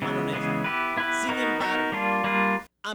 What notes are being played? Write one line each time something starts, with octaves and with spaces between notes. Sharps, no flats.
C#3 E3 G#3 B3
C#3 E3 G#3 B3
B3 E4 G4 B4
B3 E4 G4 B4
B3 D#4 F#4 A#4
B3 D#4 F#4 A#4
G3 A#3 D4 F4
G3 A#3 D4 F4